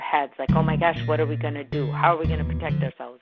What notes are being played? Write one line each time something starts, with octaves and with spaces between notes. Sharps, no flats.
B1 D3 F#3 A3
A#2
D3
D#2 B2 E3
D3 F3